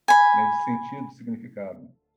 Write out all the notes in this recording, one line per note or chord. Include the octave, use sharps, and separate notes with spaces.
G#5 B5